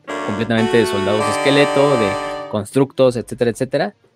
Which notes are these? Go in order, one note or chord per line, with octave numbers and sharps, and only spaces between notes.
F#2 A3 A#3 C#4 D4
A3 F#4
D3 D#4 G4 D5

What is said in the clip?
completamente de soldados esqueleto, de constructos, etcétera, etcétera